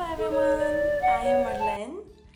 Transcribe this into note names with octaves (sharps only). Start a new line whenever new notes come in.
A4
C#5
D5
F#5
C#5
C5
A5